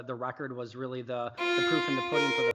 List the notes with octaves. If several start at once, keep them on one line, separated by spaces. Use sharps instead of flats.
F4
A#4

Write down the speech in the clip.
the record was really the the proof in the pudding for the